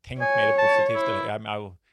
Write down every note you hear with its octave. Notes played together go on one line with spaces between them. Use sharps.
C#5 G#5
A5
E4